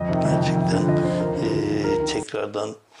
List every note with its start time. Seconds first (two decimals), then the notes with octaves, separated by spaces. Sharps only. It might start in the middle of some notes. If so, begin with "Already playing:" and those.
Already playing: F2 D#5
0.09 C3 D#3
0.25 F2
0.40 C3 D#3
0.57 F2
0.73 D3 F3
0.88 F2 D#5
1.04 D3 F3 C5
1.20 D#2 A#4
1.36 D3 F3
1.52 D#2
1.68 D3 F3
1.84 D#2 A#4
2.00 D#3